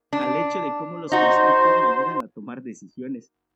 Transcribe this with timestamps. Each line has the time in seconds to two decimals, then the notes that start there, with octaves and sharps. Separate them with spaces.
0.13 D4
1.12 D#4 F#4 C5